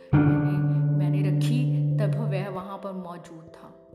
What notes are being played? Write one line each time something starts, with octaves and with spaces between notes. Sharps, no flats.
D3 C#4 D4